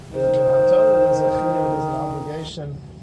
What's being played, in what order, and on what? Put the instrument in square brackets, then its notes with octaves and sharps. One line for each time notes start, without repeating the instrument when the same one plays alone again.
[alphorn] D#3 [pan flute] C5